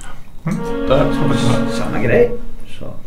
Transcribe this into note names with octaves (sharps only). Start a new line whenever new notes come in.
A3 A#3 C4 C#4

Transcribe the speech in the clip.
Mm. Där. Slå på det här. Samma grej.